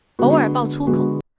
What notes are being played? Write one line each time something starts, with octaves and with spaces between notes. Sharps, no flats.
D3 G#3 B3 F#4
D3 G#3 B3 F#4